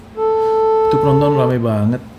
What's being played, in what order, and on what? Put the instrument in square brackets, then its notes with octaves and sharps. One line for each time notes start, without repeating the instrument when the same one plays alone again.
[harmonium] A4